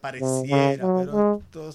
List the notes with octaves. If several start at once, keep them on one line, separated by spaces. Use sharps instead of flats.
C3
C#3
F#3
G#3